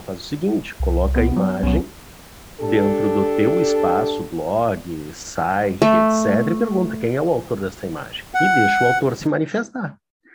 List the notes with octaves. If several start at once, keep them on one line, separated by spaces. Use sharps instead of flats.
C2
B3
F#3
C2 F#3 B3 C#4
D4 G4 A4
A3
F#5